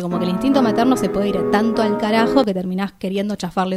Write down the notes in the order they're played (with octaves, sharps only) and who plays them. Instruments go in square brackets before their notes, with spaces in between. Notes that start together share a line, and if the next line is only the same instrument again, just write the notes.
[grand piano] B2 F#3 A3
C3 E3 G#3 B3 D#4
B2 G3 B3 E4 G#4
B2 G#3 C#4
A#3 D#4 G#4
E3 G#3 C4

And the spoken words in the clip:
Como que el instinto materno se puede ir tanto al carajo que terminás queriendo chafarle